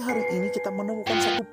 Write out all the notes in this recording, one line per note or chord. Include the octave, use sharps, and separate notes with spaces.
B4 G#5 C7
G#2 B3 F4 G5